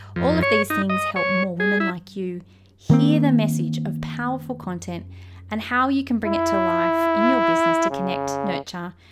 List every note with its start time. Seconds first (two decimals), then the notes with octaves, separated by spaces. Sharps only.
0.16 F2
0.42 C#5
0.70 D#4
0.90 D#5
1.16 C#5
1.60 G#4
1.80 E4
2.89 D#3 A#3 C4
6.25 E4
7.90 C#3